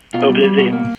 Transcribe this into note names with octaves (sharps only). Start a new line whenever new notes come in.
B2 F4
G3
G3
B2 F#4
A#3